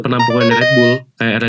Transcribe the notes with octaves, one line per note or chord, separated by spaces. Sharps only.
A#5
D5
C#5
A#4
D#5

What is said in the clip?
penampungan Red Bull. Kayak